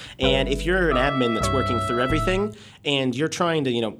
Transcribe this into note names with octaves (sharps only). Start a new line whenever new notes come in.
G1 G3 B4 E5
D#5 E5 D6
C2 G2 G3 C#5 E5
D#1 A2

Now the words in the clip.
And if you're an admin that's working through everything and you're trying to, you know,